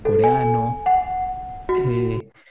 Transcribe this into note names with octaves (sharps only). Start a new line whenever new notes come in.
A4
G#5
F#5
F#4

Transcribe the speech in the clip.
coreano, eh,